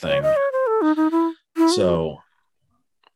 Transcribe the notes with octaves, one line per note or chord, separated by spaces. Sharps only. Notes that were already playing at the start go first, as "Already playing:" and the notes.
C#5
D#5
C#5
C5
A4
D#4
D#4
E4
E4
F#4